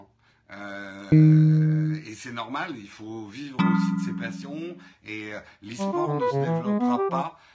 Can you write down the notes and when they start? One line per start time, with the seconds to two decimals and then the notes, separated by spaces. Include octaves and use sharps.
1.12 D#3
3.59 F3 G3 C#4
5.79 G3
5.93 F4
6.07 D3
6.20 B4
6.32 C#3
6.46 E3
6.64 G#3
6.80 B3
6.97 G4
7.11 F3